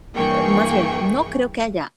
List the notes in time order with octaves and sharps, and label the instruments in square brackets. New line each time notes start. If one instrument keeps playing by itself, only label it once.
[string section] G2 E3 A#3 G#4 G5 C#6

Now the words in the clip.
eh, más bien, no creo que haya